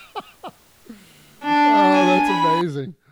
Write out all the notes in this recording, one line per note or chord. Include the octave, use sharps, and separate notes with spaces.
D4
G#5
B5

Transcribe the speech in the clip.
oh, that's amazing.